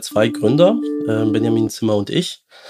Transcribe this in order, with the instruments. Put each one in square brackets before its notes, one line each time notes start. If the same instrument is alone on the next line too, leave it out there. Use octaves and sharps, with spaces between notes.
[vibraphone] D4
D4
A4
D4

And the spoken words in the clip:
zwei Gründer, äh, Benjamin Zimmer und ich.